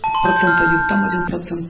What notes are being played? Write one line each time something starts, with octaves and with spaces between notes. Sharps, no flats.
A5
C6
G6
G6
F6